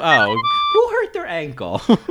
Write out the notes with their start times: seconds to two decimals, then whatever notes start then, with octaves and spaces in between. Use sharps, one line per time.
0.11 A#6
0.19 F#6
0.27 B5
0.35 C6
0.43 D6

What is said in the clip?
Oh, who hurt their ankle?